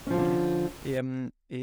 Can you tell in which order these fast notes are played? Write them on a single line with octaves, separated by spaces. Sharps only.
C#4 F3 F4 D3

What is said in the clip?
Ok. Et, euh,